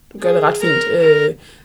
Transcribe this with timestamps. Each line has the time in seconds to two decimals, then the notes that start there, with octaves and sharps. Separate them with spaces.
0.21 G#4
0.60 A#4
0.99 A#4